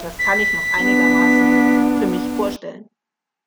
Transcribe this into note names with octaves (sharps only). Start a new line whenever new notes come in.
B6
B3 D4